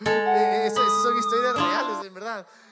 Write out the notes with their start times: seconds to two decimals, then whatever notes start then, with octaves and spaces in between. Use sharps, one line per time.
0.06 G#3 A4
0.25 F#5
0.76 B5 D#6
1.56 D4 E4 F4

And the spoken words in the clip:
Eh, esas son historias reales, en verdad.